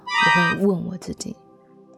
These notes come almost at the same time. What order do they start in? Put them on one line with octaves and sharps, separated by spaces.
B5 D6 A#5 D#6 G6